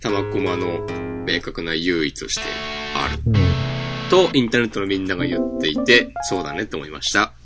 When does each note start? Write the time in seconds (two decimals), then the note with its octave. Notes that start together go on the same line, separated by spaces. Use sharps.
0.09 G#2
0.46 E4
0.88 F2
2.37 A3 F#4
3.05 D1
3.35 E2 C3 A3 C#4
5.19 C3 D4
5.31 B3 C4 E4 G4 C5 E5
5.74 A#3 C4 C#4 D5
6.16 F5 G#5